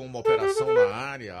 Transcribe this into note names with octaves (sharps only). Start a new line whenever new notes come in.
A4
G4
A4
A4
B4